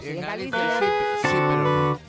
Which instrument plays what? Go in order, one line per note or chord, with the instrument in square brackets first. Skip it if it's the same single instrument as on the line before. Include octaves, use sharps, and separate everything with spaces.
[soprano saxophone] A#3 [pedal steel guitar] B4
[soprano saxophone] G#4
[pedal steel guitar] D3 F#4 A5 [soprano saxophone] C4
[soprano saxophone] B4